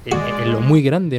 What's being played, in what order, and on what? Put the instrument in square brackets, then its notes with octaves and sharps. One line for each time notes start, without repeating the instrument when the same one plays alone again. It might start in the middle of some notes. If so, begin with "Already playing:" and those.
[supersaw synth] G#3 [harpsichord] F#4 [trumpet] D5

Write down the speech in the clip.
en, en lo muy grande,